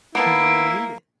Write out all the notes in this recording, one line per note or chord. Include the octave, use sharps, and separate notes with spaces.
A#3 B3 E4 B4 A5 D7